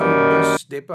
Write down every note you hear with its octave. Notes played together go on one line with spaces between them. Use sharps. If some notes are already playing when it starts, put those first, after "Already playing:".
Already playing: F#2 D#3 G3 A#3